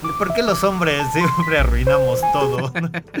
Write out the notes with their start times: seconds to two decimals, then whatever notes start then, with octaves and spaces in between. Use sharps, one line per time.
0.04 D6
0.30 E5
0.47 D6
1.00 A5
1.21 C6
1.42 B6
1.59 A#1
1.87 C5
2.23 G#5
2.41 G#4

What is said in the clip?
¿Por qué los hombres siempre arruinamos todo?